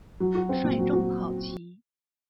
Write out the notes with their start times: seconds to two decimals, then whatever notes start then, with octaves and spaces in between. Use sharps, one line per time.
0.20 F#3
0.35 F#4
0.49 C4
0.64 A#2
0.78 F#3
0.93 F#4